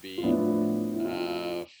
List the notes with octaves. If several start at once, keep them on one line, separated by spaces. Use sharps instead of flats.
F4
A2 F3 B3 D4 E4
E4
F4